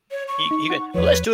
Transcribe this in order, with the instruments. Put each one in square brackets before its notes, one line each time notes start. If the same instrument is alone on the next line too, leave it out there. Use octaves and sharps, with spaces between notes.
[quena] C#5
C#6
[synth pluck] D#4
F#5
[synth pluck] E2 F3 [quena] B4 [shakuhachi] C#5